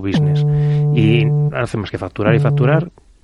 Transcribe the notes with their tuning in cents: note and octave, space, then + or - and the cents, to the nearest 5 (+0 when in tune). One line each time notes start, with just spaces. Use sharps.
D3 +5
D3 -35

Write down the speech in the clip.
business. Y no hace más que facturar y facturar,